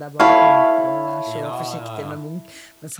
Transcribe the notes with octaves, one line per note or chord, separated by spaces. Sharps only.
E4 A4 C#5 F5